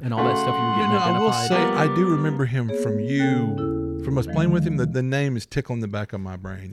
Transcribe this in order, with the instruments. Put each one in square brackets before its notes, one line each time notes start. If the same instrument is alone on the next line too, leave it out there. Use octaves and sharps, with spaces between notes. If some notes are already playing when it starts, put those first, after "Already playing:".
[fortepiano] C#3 A3 F#4 [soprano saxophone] F#5 [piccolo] C6
[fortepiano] F3 A#3 A#4 [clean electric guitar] G3 B3 [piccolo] D6
[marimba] A#3 B3 G#4 C#5
C#3 C#4 A4 G5 F#6
D#2 C#4 E4 A4 E6
D3 D#3 F3 G#3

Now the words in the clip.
and all that stuff you were getting no, I identified? will say I do remember him from you, from us playing with him. The, the name is tickling the back of my brain.